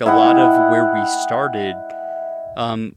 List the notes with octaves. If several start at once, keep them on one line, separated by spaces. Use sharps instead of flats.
E4 D#5 F#5 G5